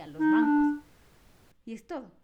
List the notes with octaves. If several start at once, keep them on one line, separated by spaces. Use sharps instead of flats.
D#4
D4